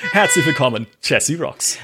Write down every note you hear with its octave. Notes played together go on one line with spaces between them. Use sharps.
B4
G4
B4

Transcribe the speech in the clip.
Herzlich willkommen, Jesse Rocks.